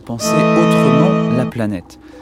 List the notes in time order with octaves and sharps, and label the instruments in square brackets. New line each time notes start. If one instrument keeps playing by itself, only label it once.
[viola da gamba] E3 A3 D#5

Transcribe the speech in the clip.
penser autrement la planète.